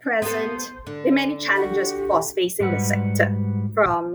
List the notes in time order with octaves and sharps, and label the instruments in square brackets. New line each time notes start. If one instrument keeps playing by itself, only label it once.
[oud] B3 A4 [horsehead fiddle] C5
[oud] D3 [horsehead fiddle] A4
[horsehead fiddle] F#4 [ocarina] G4
[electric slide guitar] G#2 G3 F#4 B4 F#5